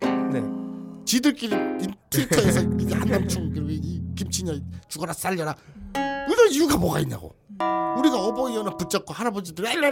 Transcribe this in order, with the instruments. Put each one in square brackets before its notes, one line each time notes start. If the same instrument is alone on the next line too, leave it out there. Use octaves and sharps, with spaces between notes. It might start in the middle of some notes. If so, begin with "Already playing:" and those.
[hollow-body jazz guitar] G3 G#3 C4 D4 G4 F#5
C4 D#4 F4 G4 G#4
[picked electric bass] F1 F2 B2 G#3
[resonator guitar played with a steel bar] C#4
[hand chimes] E4 D#5 F#5 B5 D6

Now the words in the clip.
아. 네. 지들끼리 인- 트위터에서 이 한남충 그리고 이 김치냐 죽어라 살려라 이런 이유가 뭐가 있냐고 우리가 어버이 연합 붙잡고 할아버지들